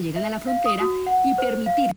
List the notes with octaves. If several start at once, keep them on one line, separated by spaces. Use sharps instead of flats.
E5
F5
D#6
F#4
F#5
C5
F5